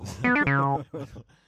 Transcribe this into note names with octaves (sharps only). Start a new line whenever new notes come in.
B3
D4
C#3